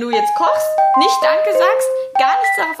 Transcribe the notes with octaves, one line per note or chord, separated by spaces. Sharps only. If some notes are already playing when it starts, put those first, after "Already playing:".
G#5
D#5
G5
C6
D#5
C5
G5
B6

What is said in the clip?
du jetzt kochst, nicht Danke sagst, gar nichts darauf